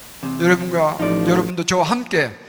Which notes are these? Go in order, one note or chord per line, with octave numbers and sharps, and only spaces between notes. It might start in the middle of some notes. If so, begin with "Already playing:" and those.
E2 C3
A1 F3 D#4 D5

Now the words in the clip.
여러분과 여러분도 저와 함께